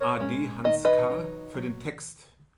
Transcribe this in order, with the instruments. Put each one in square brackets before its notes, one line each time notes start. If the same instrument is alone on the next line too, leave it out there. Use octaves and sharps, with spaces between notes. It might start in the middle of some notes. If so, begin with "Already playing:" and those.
Already playing: [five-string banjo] A#4 C#5
G#3 C#4
D#3 D#5
B4 D#5
F#3 B3 D#4
F#3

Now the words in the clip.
A.D. Hans Karr für den Text,